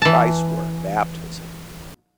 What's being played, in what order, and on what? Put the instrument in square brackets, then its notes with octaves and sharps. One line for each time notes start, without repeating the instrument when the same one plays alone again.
[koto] E3 A5